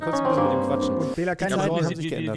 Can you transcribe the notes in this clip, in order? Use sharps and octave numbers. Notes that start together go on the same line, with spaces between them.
D#4
C#4
C4
G2 A#3
G2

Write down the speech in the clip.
Könntest ein bisschen mit ihm quatschen. Und Bela, keine Sorgen, haben sich geändert.